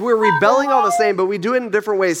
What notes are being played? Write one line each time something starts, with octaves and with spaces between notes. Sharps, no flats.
A#5 B5 G6
C#4 C#5 A5
G#5 D6
F5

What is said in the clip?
We're rebelling all the same, but we do it in different ways.